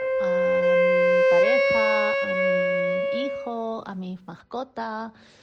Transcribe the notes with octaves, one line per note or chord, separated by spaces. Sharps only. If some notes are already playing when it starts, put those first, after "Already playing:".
Already playing: C5
C5
C#5
C#5